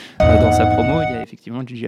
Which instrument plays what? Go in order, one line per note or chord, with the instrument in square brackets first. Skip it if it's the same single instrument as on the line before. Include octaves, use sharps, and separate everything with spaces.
[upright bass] A#1 E2 [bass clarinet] G#2 [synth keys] D#5 [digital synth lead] F#5